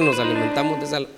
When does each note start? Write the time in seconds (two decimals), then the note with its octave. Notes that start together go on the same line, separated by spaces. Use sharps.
0.01 C5
0.13 B4
0.24 D#4
0.35 D4